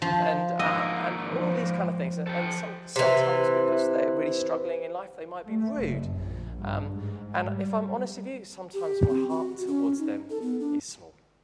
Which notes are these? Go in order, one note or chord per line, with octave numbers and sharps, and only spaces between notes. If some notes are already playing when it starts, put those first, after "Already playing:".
F3
G#2 A#3 D#5 E6
F3 C5
G4 A4
C3 E3
A3
F#1
A#1
G2
G#2
G3
G4
C4
F#4
C#4
D#4
A4
B3
D4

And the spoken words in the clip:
and uh, and all these kind of things. And, some, sometimes because they're really struggling in life, they might be rude. Um, and if I'm honest with you, sometimes my heart towards them is small.